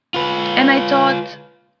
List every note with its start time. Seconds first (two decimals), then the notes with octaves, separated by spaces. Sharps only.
0.14 F4 B4